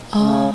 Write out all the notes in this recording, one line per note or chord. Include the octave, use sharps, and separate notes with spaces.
C#3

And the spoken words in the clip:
哦。